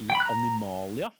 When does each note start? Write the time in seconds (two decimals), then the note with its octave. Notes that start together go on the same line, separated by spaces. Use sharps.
0.10 G5
0.15 B5
0.20 F#6
0.25 A#5